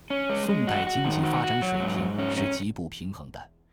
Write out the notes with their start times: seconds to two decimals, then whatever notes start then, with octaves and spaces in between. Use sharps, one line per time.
0.10 C#4
0.30 G#3
0.49 G#3
0.67 F#4
0.87 F#4
1.05 D#3
1.24 F#4
1.43 F#4
1.62 F#3
1.80 G#2
2.00 G#2
2.19 C#4
2.37 C#4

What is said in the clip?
宋代经济发展水平是极不平衡的，